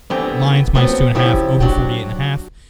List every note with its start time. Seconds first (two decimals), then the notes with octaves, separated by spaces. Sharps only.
0.10 G2 D3 E3 B3 C4 G5
0.75 F3 F#3 B3 C4
1.15 C#3 F3 E4 G4
1.60 F#3 D4 F#4 G4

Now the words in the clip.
Lions minus two and a half, over 48 and a half.